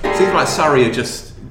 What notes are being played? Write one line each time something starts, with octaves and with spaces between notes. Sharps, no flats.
G3 G#3 A#3 F4 G#4 A4